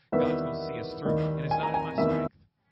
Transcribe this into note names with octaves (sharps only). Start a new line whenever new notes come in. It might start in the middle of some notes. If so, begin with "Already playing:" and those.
E2 D#3 G3 B3 E5
D#2 D#3 G3
G#5
A#5
G#5
E2 D#3 G3 E5